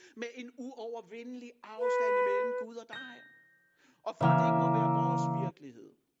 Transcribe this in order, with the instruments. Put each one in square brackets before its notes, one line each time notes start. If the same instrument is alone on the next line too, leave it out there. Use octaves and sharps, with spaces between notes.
[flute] B4
[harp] G6 A#6
[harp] C#3 E3 F6 [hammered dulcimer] A#3 E5